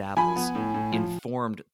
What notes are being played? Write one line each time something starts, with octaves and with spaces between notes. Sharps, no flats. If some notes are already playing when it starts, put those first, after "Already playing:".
F3 G#5 B5
B3
A2
A2
F3